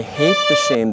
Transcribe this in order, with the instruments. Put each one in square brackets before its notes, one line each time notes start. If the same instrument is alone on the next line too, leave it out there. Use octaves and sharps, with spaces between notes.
[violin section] D5